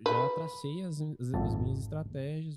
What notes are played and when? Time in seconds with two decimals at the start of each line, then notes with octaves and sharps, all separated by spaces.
0.06 B4
1.34 G#1 F2 A5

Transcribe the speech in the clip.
já tracei as, as, as, minhas estratégias